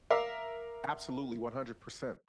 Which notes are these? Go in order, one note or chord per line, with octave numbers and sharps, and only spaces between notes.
A#4 E5 F5 D6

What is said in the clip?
Absolutely, 100%.